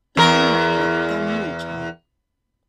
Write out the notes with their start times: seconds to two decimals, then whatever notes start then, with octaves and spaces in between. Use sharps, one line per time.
0.17 E2 A#4